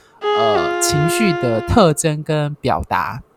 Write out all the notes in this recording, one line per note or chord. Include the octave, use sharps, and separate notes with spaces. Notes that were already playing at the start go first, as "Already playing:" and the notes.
G#4
F4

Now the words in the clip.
呃情绪的特征跟表达。